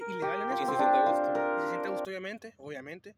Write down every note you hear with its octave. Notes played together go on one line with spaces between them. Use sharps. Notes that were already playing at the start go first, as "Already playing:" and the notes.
Already playing: A#4
G4
F4
C4
D4
F4
A#4